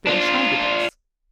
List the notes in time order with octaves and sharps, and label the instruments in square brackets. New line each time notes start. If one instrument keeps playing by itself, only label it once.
[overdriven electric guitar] D4 F4